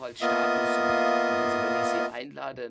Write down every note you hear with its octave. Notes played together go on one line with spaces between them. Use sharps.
A#3 B3 F4 D#5 E5 D#6